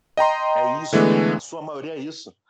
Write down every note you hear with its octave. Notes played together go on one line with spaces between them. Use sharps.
D#5 G5 A#5 C6
D3 E3 G#3 A3 B3